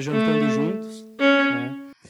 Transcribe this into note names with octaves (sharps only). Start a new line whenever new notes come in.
A3
C#4